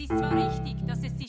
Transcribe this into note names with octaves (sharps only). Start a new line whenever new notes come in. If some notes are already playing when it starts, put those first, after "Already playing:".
Already playing: C2
A2
C3 E3 G3
A2
C2
C3 E3 G3